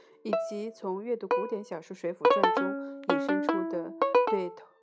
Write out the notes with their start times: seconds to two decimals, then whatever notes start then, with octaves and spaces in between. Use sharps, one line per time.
0.33 E5
1.31 B4
2.25 B4
2.30 C#5
2.43 A4
2.57 C#4
3.09 C#4
3.28 D4
3.49 E4
4.02 C#5
4.15 B4
4.27 A4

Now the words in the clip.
以及从阅读古典小说《水浒传》中引申出的对投